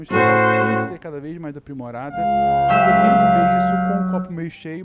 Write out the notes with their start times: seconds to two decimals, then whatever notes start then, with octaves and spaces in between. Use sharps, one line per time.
0.10 A2 C#4 F#4 C5 C6
2.10 C#2 F5
2.69 F#3 G4 E5